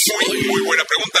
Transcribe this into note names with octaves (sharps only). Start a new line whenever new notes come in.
F#4
G#4
C4
A3
G4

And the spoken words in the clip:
Muy, muy buena pregunta.